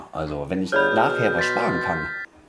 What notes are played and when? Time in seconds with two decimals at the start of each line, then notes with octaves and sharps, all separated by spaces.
0.72 G1 G#4 C#5 D5 B5 F6 G6
0.91 B2
1.39 C6 A6 B6